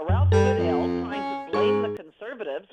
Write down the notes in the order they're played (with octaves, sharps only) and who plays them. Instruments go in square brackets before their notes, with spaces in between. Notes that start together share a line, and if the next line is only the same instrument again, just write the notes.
[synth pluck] F#2
[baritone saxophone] G3 [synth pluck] A4
[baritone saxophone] F2
C#4
[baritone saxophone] G#2 [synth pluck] G#4 C#6